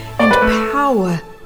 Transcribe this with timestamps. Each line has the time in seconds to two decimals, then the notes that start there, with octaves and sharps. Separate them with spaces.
0.19 D5
0.31 B4
0.42 A3